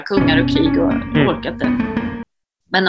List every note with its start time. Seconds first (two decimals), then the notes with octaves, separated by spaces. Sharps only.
0.17 F#1 E2 B2 C#4
0.33 C#4
0.55 D4
0.66 C#4
0.91 A#3
1.15 A#3
1.64 B3
1.80 A3
1.97 A#3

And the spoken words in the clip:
kungar och krig och Mm. orkar inte. Men